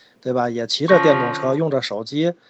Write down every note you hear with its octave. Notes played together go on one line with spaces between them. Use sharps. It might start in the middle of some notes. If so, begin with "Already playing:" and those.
D3 F3 C#4 C#6 G6 A#6